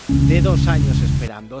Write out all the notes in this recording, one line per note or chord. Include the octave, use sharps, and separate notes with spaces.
E1 C#2 C#4